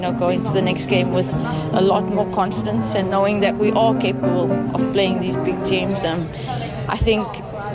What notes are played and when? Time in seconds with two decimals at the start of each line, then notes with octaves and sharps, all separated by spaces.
0.07 C3 A#3
0.27 C3
0.35 A3
0.48 D#3
0.62 A3
0.69 C3
0.89 C3 A#3
1.11 C3
1.32 D#3 A#3
1.53 D#3
1.73 F#3 A3
1.94 F#3
2.14 F#3
2.36 F#3
2.57 A2
2.77 A2
2.98 F#3
3.19 F#3
3.39 G3 A#3
3.61 C3
3.67 A3
3.81 C3
3.88 C4
3.95 A#3
4.02 C3
4.22 C3 A#3 D4
4.43 G3
4.50 A#3 D4
4.64 C3
4.78 A3 C4
4.84 C3
5.05 F#3 A#3
5.27 C3
5.33 D#4 G4
5.47 F#3
5.61 D#4 G4
5.68 C3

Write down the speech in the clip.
know go into the next game with a lot more confidence and knowing that we are capable of playing these big teams. Um, I think